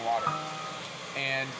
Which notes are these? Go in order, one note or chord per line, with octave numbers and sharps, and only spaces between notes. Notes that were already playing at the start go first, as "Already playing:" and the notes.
E6
D#3 D#6